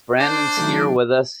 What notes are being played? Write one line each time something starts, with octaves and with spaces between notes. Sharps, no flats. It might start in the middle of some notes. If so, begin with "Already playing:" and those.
D4 C5
D#3 F#3 A3